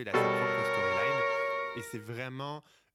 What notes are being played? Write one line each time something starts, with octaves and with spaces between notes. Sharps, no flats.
B2 G3 A4 A#4 C#5 C#6